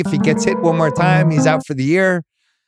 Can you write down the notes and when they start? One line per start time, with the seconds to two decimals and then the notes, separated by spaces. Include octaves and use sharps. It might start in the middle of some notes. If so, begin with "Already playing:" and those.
0.05 G3
0.21 A3
0.36 A#4
0.49 B4
0.68 C5
0.83 B4
0.97 D#3
1.14 D#4
1.38 C4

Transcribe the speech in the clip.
If he gets hit one more time, he's out for the year.